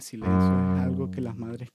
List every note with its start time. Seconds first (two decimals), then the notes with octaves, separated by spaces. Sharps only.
0.23 F#2